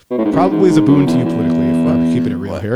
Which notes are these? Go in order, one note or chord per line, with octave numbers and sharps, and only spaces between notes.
B2
A2
G#2
F#2
G#2
G#2
F#2
E2
E2